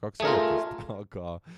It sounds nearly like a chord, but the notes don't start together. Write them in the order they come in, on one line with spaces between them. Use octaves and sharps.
A3 G#4 A#4 F4